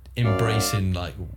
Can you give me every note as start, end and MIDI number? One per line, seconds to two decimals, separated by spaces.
0.24 0.67 42
0.24 0.65 66
0.24 0.77 74
0.24 0.77 77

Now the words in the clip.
embracing like